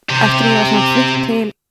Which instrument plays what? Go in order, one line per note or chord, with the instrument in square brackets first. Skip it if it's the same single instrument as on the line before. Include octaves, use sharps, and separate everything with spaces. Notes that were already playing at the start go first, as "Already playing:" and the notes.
[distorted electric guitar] C3 G4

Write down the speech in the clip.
eftir að ég var sendt flutt til